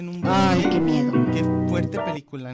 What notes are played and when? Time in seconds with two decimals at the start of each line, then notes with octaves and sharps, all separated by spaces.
0.23 G2 C3 C4 C#4
0.64 G3 A#3 D4 F4 F#4
0.87 B3
1.13 B2 A3 B3 D#4 F#4
1.26 F#2 B2 D#4 G4 B4 D#5
1.97 A#4 D5 E5 G5 A5 A#5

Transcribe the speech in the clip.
en un bosque. Ay, qué miedo. Qué fuerte película,